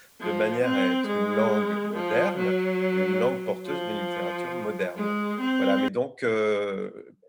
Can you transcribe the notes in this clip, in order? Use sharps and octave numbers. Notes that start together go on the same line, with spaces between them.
F3
C4
G#3
F3
F#3
F3
G#3
C4